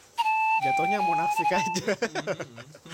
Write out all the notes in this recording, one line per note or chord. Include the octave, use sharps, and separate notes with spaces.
A#5
A5
G5
G#5
A5
G#5
A5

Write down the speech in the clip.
jatuhnya munafik aja.